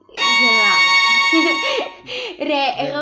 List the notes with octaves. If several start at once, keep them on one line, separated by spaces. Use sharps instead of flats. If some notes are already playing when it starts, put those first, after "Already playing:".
A#5 C#6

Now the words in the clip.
γελάς. ρε, Δεν εγώ.